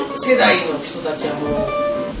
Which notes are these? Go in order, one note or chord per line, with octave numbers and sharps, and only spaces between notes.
C#5
C#5
D5
A#2 G3 C4 C#5
B2 G3 A#3 D4 C5
D5
D#5
D5
G3 C4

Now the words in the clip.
世代の人たちはも